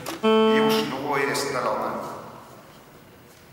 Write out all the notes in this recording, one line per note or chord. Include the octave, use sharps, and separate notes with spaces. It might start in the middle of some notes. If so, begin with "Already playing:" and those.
A3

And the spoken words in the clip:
i Oslo og i resten av landet.